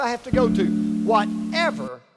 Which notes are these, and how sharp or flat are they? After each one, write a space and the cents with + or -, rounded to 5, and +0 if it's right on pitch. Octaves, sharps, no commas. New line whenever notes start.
F#3 -20 A3 -5 D4 +0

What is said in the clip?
I have to go to, whatever